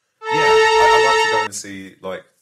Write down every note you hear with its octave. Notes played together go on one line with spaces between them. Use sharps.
A4 A#5